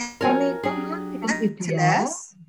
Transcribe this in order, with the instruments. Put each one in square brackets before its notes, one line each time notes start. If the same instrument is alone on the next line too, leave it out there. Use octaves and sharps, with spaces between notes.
[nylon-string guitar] F3 C#4 F#4 [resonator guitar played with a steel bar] A#4 C#5 G#5
[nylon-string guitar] F#3 D4 G4 [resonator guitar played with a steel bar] G#4